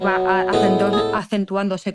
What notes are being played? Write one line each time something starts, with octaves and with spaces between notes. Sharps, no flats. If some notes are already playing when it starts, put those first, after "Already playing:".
Already playing: B2 F#3 B3
A2 G#3 B3 B4
G#4
A4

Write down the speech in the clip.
va acentuándose